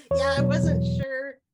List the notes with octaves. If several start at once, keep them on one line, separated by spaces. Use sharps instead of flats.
E2 C#5
B2 F#3
E2